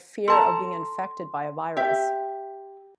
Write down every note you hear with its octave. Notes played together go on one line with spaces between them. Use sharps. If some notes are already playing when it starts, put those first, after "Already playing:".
A4 A5 A#5 C6
G4 E5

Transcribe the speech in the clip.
fear of being infected by a virus.